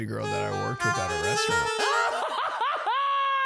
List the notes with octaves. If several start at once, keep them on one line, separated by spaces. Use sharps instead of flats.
G#4
G4
F4
G4
G#4
G#4
A4
A#4
A4
G#4
A#4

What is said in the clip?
a girl that I worked with at a restaurant.